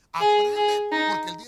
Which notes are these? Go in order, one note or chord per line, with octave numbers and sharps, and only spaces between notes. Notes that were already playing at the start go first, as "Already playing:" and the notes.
G#4
G#4
D#4